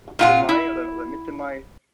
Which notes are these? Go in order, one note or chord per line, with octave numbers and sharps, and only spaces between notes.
A#2 F4 F#5
E4